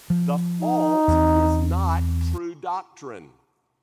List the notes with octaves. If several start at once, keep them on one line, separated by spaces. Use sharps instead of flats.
F3
D#4
E2 C4